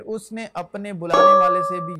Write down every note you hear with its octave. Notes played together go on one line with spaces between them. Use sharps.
C#5 D6